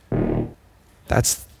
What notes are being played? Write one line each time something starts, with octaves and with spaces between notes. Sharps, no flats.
D#1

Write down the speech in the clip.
That's